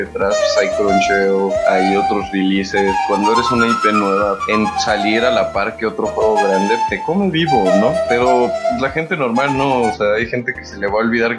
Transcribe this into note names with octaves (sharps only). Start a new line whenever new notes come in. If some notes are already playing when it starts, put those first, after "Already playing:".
D#5
D5
D#5
E5
F5
D#5
E5
F5
F#5
G5
G#5
A#5
G#5
G5
A5
A#5
C6
E6
F6
E6
E6
D#6
E6
F6
D6
C6
G#5
G5
F#5
F5
E5
D#5
E5
G#5
A5
G5
E5
D#5
E5
F#5
F5
E5
E5
F5
G#5
A5
A5
G5
F#5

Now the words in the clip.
detrás pues, hay cruncheo, hay otros releases. Cuando eres una IP nueva, en salir a la par que otro juego grande, te come vivo, ¿no? Pero la gente normal no, o sea, hay gente que se le va a olvidar